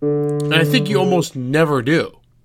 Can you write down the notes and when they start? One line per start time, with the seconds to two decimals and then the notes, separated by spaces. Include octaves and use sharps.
0.02 D3
0.90 C#3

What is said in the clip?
and I think you almost never do,